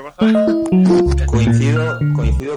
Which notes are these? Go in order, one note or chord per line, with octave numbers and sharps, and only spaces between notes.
A3
D#5
E4
F#3
F4
C#2
A2
A#2
F6
D3
C2